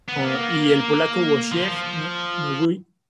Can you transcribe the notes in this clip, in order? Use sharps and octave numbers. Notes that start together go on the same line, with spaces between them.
B3
A#3
F3